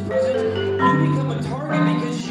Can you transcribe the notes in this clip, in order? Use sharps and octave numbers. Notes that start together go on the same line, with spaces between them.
C5
A4
G4
D3 F#3 C4
E3 G3 B3 D4